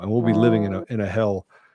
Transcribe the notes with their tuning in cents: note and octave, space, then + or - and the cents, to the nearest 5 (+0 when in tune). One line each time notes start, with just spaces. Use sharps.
E3 +35